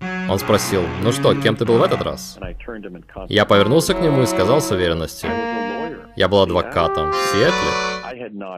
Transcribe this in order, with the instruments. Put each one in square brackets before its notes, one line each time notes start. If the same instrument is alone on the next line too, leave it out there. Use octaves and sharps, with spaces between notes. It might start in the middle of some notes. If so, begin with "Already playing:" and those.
[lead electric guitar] F#3
B1 G#4
C#3
B1 F2
[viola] F3
F#3 E4
[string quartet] A#3
[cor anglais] G4
[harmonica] C4 F4
[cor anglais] F#3 [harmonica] A3 B4 D5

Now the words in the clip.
он спросил, ну что, кем ты был в этот раз? Я повернулся к нему и сказал с уверенностью, я был адвокатом в Сиэтле.